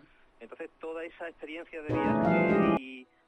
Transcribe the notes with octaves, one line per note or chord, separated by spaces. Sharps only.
B2 D#4 G#4 B4 C#5 D#5
B2 E3 A3 C#4 D4
E3 F3 G3 F5
C5
E3 G#3 D4 G4 D#5
C#4 E4